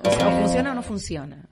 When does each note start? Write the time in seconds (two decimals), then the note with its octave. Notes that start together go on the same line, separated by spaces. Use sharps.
0.05 G2
0.12 B2
0.20 F2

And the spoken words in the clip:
o sea, o funciona o no funciona.